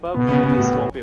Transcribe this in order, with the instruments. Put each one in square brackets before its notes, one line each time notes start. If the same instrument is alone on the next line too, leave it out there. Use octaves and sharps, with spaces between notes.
[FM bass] B2 [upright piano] B3
[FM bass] C#3 [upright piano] B3
[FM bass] C#3 [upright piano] B3
[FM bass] A2 [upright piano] F#4